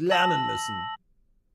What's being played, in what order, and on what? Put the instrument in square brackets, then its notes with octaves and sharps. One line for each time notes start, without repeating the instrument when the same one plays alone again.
[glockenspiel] A5 E6 A#6 F#7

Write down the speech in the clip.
lernen müssen.